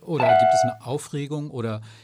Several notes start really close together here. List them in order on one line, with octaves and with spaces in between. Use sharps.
A5 E5 G#5 F#5